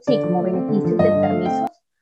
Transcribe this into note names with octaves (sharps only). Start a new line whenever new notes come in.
D3 D5
F3
A3
C4
D3
F3
G2 D#5
D3
F5
A3
C4 G5